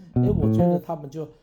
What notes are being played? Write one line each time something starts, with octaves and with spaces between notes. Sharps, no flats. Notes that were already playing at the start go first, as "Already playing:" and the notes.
B2
E1
A2
F3